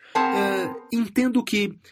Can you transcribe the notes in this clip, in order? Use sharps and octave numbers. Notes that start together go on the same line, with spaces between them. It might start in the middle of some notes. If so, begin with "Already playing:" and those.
B3 C4 G#4 A#4 A5